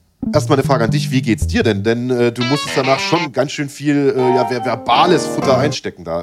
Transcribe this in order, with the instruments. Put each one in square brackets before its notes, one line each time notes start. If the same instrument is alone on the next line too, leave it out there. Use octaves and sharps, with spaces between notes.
[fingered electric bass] A3 C4
A#2
D#3
D3 G3
E2
G#2
[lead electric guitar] E4
C#5
E2
D#3
G3
F3
[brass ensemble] A#1 F5 A#5 [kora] A4 [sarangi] G5
[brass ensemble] C4
[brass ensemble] C#2 A#2 D#3 [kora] G#3 D4 [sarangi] D5
[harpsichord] B1 F#2 A#3 [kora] C3 C5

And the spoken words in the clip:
erstmal eine Frage an dich, wie geht's dir denn? Denn äh, du musstest danach schon ganz schön viel äh, ja, verbales Futter einstecken da